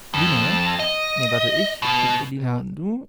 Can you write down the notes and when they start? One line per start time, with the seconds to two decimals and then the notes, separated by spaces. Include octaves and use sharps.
0.14 F2
0.79 D#5
1.82 B2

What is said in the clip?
Lino, ne? Nee, warte, ich, äh, Lino, du?